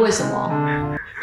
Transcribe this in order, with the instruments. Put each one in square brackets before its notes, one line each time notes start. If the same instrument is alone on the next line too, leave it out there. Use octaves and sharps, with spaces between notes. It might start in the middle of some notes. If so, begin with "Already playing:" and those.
[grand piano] C3 [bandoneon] G#3
[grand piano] D3 [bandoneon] D4
[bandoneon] F4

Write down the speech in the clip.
为什么？